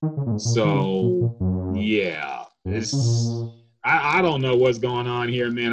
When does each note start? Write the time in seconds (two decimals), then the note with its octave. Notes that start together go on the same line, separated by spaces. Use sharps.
0.02 D#3
0.17 C#3
0.26 A#2
0.32 G#2
0.45 A#2
0.64 D#3
0.74 C#3
1.02 A#2
1.21 A#2
1.40 F#2
2.65 F#2
2.72 G#2
2.92 C#3
3.01 A#2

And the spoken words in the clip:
So yeah, it's I, I don't know what's going on here, man.